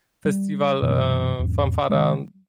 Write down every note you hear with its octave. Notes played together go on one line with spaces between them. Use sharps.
G3
F#2 B2 E3 C4
E2 G#2
D#3 G#3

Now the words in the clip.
festiwal e, Fanfara